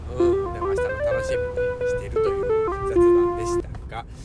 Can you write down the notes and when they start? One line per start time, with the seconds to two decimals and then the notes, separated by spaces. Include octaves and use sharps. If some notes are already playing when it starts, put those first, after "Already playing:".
0.20 F4
0.33 G4
0.46 F4
0.61 F4
0.65 G4
0.78 B4
0.89 C5
1.00 D5
1.11 C5
1.29 C5
1.34 B4
1.57 B4
1.81 B4
2.16 A4
2.26 G4
2.43 B4
2.50 A4
2.68 F4
2.72 G4
2.96 F4